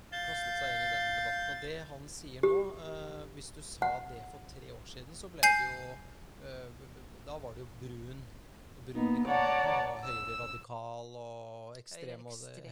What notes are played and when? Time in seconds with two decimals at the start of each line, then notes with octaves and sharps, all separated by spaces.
0.12 F5 G6 A6
2.43 G4
3.82 F#5
5.43 G#5 G6 C7
8.94 A#3 B3 D#4
9.27 C#5 D5 F#5 A5 A#5
10.04 E6